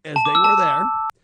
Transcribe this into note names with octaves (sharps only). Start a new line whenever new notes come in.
A5
D6
E6
A5